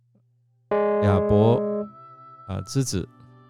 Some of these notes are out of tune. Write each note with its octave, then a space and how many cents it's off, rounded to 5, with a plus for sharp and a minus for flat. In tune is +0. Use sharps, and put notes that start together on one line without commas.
G#3 +0 D5 +0